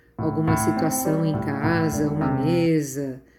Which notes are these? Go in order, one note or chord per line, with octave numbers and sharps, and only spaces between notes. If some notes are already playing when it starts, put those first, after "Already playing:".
A2
A2
C4
G3
A2
A2
E1
C3